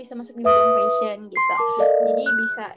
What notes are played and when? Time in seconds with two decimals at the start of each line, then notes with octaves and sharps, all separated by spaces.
0.44 B4 E5 D#6
1.36 C6 C7
1.58 A#4 A5 D6
1.79 A4 A#4 D5 D#5 F5
2.26 F#6